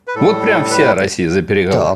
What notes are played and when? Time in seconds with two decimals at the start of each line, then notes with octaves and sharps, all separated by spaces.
0.07 B4
0.16 A2 G3 A4
0.71 B4